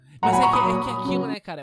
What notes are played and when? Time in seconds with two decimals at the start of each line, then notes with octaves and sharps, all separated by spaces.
0.23 A#2 F#3 F#5 A#5
0.33 G#5 B5
0.43 A#5 C#6
0.53 B5 D#6
0.64 A#2 F#3
1.05 C#3 F#3